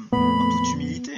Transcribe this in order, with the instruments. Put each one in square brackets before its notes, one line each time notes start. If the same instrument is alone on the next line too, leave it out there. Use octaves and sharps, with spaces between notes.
[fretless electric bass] F2 A#2 [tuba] A3 [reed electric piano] B3 [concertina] B5